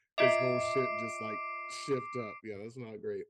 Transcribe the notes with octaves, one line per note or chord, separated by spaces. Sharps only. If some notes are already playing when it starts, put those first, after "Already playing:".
F4 D#5 E5 D6 C7 D7